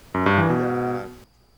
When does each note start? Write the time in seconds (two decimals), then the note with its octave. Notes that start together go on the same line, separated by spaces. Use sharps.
0.14 F#2
0.26 G2
0.38 E3
0.49 B2